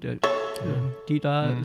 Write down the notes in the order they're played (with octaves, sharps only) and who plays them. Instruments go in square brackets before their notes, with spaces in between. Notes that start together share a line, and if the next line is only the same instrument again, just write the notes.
[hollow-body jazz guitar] A4 E5 [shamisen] C#5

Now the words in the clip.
Der die da mhm.